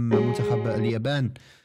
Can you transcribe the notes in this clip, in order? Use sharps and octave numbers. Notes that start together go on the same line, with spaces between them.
F#3 G#3